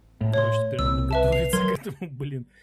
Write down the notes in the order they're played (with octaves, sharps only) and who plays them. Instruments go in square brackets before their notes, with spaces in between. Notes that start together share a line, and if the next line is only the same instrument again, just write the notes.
[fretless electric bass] A2
[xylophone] C#5 C6
[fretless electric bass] C2 [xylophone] E6
[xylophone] B4 E5 A5
C7 F7
[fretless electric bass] F#3 [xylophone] A#4 C6 G#6